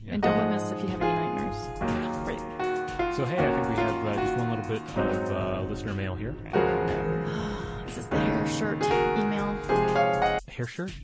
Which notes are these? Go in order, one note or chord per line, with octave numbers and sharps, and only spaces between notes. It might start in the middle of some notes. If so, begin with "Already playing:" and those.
G#2 F3 G#3 D#5 F#5
F4 G#4
D#2 D#3 F#3 A#3
F#4
F4
D#2 D#3 A#3 C#4 F#4
F4
F#4
G#2 F#3 C4 D#4
C#2 C#3 F3 G#3 F#4 A#4
D#2 C#3 G#3 D#4
G#4
F#4 A#4
C3 F3 G#3 G#4 C5
C#5 F5
D#5 F#5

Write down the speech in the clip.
Yeah. And don't blame us if you have any nightmares. Yeah. Right. So hey, I think we have uh, just one little bit of uh, listener mail here. Is this the hair shirt email? Hair shirt?